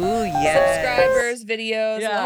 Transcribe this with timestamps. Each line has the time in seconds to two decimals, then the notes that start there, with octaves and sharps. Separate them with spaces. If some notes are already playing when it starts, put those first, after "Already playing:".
0.03 F5
0.35 G5
0.45 D#5
0.55 C#5
0.98 C5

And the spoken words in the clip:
Ooh, yes. Subscribers, videos, Yeah.